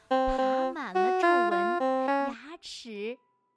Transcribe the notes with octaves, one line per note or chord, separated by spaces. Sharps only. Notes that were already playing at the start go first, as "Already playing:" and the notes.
C4
C4
F#4
F4
F4
C4
C#4